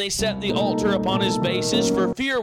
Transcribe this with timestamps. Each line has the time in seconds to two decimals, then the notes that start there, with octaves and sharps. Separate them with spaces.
0.19 C2
0.49 A#2 A3 D#4 A4
0.81 C2
1.10 A#2 A3 D#4 A4
1.42 D#3
1.72 F#3 A#3 C#4 F#4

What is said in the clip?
they set the altar upon his bases, for fear